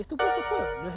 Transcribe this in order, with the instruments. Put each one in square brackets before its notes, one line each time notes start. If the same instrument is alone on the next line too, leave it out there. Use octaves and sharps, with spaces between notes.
[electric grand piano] A#4 D5 F#5 F#6